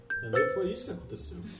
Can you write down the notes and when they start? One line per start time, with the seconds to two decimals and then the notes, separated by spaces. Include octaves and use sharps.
0.10 G6
0.33 B4 C5 E6 A6 C#7